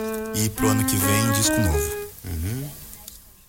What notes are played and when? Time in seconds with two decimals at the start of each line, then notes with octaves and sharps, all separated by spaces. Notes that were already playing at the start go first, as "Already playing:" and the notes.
Already playing: A3
0.57 C4
1.00 C#4
1.44 D#4
1.73 G#4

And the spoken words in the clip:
e pro ano que vem disco novo. Uhum.